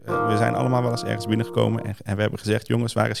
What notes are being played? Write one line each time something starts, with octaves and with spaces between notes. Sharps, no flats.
F3 A#3 D#4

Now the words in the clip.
we zijn allemaal wel eens ergens binnengekomen en, en, we hebben gezegd, jongens, waar is